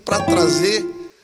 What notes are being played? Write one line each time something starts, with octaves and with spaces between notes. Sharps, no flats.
C#5
G5
E4
F4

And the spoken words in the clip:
para trazer